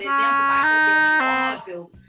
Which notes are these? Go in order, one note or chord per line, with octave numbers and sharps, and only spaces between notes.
C#4
D#4
C4